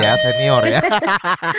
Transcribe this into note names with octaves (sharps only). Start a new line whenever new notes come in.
D#5